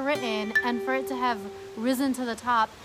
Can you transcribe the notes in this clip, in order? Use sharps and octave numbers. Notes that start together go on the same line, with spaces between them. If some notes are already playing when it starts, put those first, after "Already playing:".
G4
A6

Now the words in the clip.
written, and for it to have risen to the top,